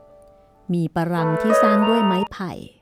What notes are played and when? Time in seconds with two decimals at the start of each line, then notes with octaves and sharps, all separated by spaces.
1.18 A3 B4
1.50 C#5 D#5
1.81 A3 A#5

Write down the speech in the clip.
มีประรำที่สร้างด้วยไม้ไผ่